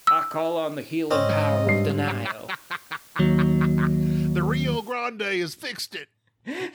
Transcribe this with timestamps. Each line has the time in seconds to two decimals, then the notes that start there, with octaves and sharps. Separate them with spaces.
0.07 E6
1.11 G#2 C4 C#4 D#5
1.66 G2 C7
3.19 D#2 F#3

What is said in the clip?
I call on the healing power of denial. The Rio Grande has fixed it.